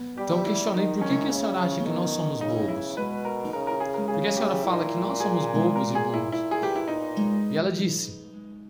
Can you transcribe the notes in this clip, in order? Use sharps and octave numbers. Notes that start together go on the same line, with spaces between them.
G3 G4
E4
D#3 D#4
C#4
C#3
D#3
C#3 D#4
E4
B2 B4
A#4
C#3 A#4
A#4
G#4
A#4
C#3 G#4
G4
A#2 E4
D#4
E4
G#4
A#4
G#4
E4
A#2 E4
G#4
G4
E4
A#2 D#4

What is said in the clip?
Então eu questionei por que, que a senhora acha que nós somos bobos? Por que a senhora fala que nós somos bobos e burros? E ela disse: